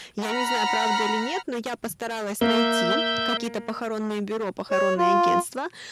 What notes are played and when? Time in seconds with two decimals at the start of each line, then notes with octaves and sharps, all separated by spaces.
0.23 F#5 A#5 B5 F6
2.41 A#3 E5 G6
4.71 C#5
4.98 F4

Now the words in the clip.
Я не знаю, правда или нет, но я постаралась найти какие-то похоронные бюро, похоронные агентства.